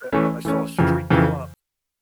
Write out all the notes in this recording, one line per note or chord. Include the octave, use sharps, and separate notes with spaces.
E3 A3 C#4
E3 A3 C#4
F2 C#3 E3
F2 C#3 E3